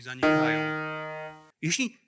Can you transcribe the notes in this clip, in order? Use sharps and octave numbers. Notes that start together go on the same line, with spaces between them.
D#3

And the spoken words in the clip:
zanikają. Jeśli